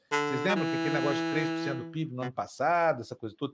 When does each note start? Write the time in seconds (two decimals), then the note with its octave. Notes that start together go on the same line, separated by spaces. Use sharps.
0.12 D3
0.48 F#3
0.56 E3
2.22 B2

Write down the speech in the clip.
Vocês lembram que aquele negócio de 3% do PIB no ano passado, essa coisa toda,